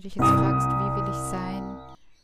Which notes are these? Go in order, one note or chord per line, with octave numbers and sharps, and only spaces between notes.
C2 D#6